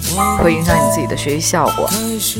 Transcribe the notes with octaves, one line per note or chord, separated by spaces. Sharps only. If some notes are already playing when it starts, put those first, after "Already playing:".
G5 C6 D6 D#6 C7
D5 E5 B5
A5 E6 G7